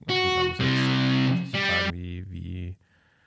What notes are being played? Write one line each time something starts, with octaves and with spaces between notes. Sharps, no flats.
F#4
C3 G3
G3